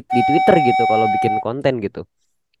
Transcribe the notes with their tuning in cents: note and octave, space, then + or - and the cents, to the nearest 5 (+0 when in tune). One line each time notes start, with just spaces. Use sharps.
F#5 +45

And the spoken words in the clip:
di Twitter gitu kalau bikin konten gitu